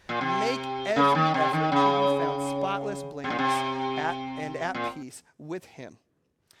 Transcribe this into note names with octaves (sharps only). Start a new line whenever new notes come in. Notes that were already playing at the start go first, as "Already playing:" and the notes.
A#2
C3
C#3
D#3
C3
D#3
C#3
C3
A#2
C3
A#2